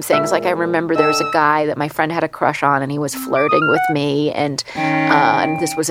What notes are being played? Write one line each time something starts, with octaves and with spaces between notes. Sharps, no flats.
A#2 G#3 E5
D3 D#5 G5 A5 E6
C4
D6
D#6
F6
F#5
D#3 C#4 G5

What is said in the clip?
things. Like I remember there was a guy that my friend had a crush on, and he was flirting with me, and uh, and this was